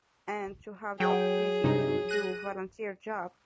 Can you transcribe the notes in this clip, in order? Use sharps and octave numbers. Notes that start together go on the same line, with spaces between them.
F#3 G#4 G5
G2 C3 D#4
F#6 A#6 D#7